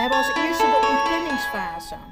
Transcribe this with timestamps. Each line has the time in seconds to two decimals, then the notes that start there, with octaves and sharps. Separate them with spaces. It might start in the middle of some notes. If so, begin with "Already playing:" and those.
Already playing: A5
0.12 C#5
0.36 E4
0.59 A4
0.83 C#5
1.06 E4
1.30 G#5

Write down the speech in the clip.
hebben als eerste de ontkenningsfase.